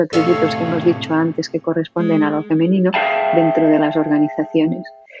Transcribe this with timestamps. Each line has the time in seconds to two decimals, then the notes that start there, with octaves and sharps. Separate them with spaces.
0.13 A2 C3 A4 C#5 F5
1.98 G#3
2.94 G#4 E5 F5 G5 A5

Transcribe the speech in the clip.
atributos que hemos dicho antes que corresponden a lo femenino dentro de las organizaciones.